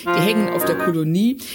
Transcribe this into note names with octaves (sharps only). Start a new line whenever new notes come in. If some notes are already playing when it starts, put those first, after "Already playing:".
F3 F4
A#2
F#2 D#4
D#4